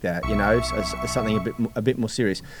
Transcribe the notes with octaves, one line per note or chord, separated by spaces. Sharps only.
B1 E5 C#6 C#7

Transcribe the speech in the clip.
that. You know, s- s- something a bit a bit more serious.